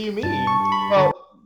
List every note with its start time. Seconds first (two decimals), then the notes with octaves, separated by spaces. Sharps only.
0.23 G2 A5
0.47 C#6
0.60 G2
0.72 B5
0.96 D3 A5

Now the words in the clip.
you mean? Well,